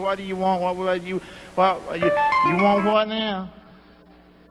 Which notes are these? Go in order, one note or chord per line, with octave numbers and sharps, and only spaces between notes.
D5
A5
C6
F4
C#6
E4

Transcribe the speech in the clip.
What do you want? What will you? What you? You want what now?